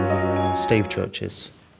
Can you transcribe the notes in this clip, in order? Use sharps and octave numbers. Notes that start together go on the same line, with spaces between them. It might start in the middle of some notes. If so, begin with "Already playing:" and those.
Already playing: F#3 C#4 F4
D#5
G#5